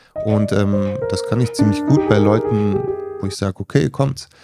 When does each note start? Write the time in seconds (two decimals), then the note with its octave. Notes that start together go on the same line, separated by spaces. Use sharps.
0.16 D#5
0.30 D5
0.73 C5
1.02 A#4
1.59 D4
1.87 D#4
1.97 G4
2.06 G#4
2.16 A#4
2.44 G#4
2.73 G4
2.88 G4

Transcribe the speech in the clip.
Und ähm, das kann ich ziemlich gut bei Leuten, wo ich sage, okay, kommt's.